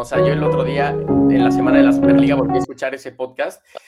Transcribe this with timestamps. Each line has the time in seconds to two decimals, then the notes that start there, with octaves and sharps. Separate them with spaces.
0.14 D#2 D#3 F#3 C#5
0.45 B4
0.78 G#4
1.08 C#2 C#3 F#3 G#4
1.39 F#4
1.64 D#4
1.71 C#4
2.02 D#2 C#3 F#3 C#4
2.49 F#4